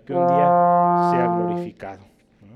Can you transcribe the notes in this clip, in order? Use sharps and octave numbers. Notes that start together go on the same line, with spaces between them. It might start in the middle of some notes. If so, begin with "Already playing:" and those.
F3